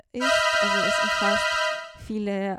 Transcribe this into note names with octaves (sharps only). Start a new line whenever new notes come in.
D#5 E5 B5 F6 G6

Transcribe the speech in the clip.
ist. Also es umfasst viele,